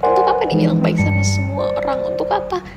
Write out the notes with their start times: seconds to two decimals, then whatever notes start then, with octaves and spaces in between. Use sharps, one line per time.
0.03 A#4 C5 D5 F#5 G#5 C6
0.33 B4
0.52 E3 F3 G#3 D#4
0.98 G2 G3 A5 C#7
1.57 C5 D5